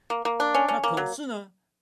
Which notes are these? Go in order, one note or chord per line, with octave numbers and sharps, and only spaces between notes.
A#3
A#3
D4
C#4
C#4
A#3
F#3